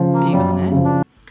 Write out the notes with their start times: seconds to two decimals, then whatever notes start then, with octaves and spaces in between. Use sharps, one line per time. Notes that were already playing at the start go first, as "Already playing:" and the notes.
Already playing: C#3 F3
0.14 A#3
0.32 F#2 G3
0.72 C#3 F3
0.85 D4